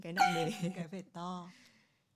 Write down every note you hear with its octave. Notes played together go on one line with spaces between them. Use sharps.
F#5 G5 F6 F#6